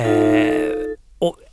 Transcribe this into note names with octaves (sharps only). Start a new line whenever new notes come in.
D#4 F4 A4 F5
A4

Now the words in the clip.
Eh, och